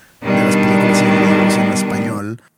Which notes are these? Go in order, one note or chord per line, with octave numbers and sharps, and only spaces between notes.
B2 D#3 G3 D4